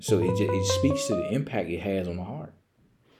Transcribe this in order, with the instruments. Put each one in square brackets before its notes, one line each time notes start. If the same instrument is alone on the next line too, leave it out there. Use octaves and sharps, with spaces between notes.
[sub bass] G#2 [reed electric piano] A4
[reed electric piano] A#4
[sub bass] G#2 [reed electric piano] B4
[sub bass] G2 [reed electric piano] B4
[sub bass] F#2 [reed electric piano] C5
[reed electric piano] C#5
D#5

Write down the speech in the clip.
So it ju- it speaks to the impact it has on the heart.